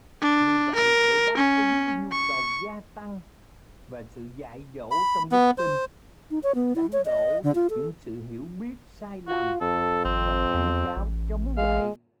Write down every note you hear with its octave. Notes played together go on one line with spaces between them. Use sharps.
D4
A#4
C#4
C#6
B5
B3
C5
D#4
C#5
B3
E4
C#5
D#5
D3
F4
A4
F4 F#4
F2 A4
G#1 C4
E2
A1
G#3 F5